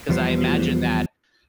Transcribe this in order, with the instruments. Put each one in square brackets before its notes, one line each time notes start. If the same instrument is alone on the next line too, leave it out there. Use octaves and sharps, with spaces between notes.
[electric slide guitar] E2 F3 G3 B3 C5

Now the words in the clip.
Because I mm-hmm. imagine mm-hmm. that